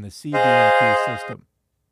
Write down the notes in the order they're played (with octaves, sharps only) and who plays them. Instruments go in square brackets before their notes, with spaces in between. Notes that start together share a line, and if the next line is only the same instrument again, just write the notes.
[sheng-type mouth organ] G#4 C5 D#5 F5